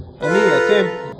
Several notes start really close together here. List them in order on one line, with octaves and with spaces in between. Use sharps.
B4 F4 A4 A#5